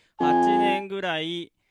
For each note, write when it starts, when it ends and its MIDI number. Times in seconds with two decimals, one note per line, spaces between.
0.20 0.71 41
0.20 0.78 80